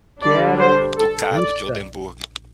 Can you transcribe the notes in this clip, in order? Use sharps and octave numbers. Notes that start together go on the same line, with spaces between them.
D3 G3 D4 D5
C5
A4
D5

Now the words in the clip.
que era. O Ducado russa, de Oldenburg.